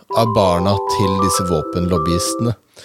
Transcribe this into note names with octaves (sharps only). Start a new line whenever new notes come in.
G4 B5
G4 C6
B4 A5
G4 G5
G4 A5
G4 B5
B4 C6
B4 D6
C5 E6
G4
E4
C5
G4 D6
C5
E4